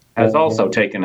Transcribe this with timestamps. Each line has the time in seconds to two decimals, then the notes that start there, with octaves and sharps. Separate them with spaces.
0.18 A2
0.46 A2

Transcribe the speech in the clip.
has also taken